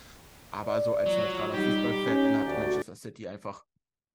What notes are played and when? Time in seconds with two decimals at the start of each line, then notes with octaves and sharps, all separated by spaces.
0.64 D5
1.06 F#3 F4
1.54 G3 D#4 G4 B5
2.05 C#4 D#4
2.45 D2 F#4 D5